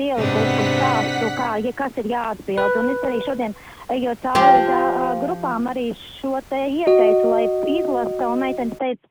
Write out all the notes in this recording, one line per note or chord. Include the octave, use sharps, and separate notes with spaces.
G#2 C3 B3 D4 D#4 F#5 B6
B4
F3 G4
F#4 D#5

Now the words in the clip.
ielikusi stāstu, kā, ja kas ir jāatbild. Un es arī šodien, ejot cauri da, grupām, arī šo te ieteicu, lai izlasta un meitenes teica,